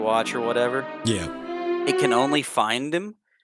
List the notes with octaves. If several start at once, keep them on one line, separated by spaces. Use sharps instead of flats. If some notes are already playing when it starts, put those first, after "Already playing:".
Already playing: D3 G3 B3 D4
D#4
G3 C4 E4
F4
F#4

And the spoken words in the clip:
watch or whatever. yeah. It can only find them